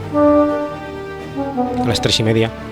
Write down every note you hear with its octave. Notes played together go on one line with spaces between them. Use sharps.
D4
C#4
B3
B3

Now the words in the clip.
A las tres y media,